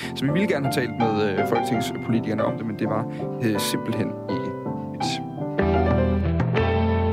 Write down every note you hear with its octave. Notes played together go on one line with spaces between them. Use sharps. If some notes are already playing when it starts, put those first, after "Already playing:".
Already playing: E2 C3 F3 A3
G2 F3 A3 C4 D5
G2 D3 A3 F5
G2 D3 A3 D4 G5
B2 G3 C4 F5
G5
E2 C3 F3 F5
C3 E3 B3 D4
D5
D3 F3 C4 C5
D3 F3 A3 C4
D3 G3 C4
B2 A3 D4 B4
A2 G3 D4
C3 G3 C4 B4
G2 D3 A3 C4
C3 E3 B3 G5
D3 G3 D4
B2 B3 D4 F5
D5
C5